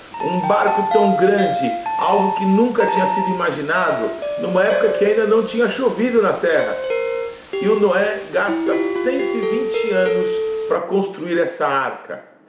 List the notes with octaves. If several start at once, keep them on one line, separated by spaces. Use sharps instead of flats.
A#5
A5
G5
A5
F5
F5
A5
A#5
A5
A#5
A5
A#5
E5
D5
D5
C5
C5
C5
A#4
G4
E4
G4
F4
F4
G4
A4
A#4
A4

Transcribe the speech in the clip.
um barco tão grande, algo que nunca tinha sido imaginado, numa época que ainda não tinha chovido na terra. E o Noé gasta 120 anos para construir essa arca.